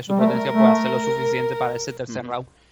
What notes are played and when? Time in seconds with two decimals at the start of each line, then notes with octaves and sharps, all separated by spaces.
0.10 G3
0.20 A3 A#4
0.54 A3